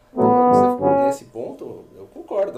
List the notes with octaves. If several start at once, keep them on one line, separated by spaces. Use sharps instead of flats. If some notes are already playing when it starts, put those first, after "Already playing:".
A1 A2 F#3 A3 B3
A1 G2 D3 A3
G1 G2 D3 F#3 B3 C#4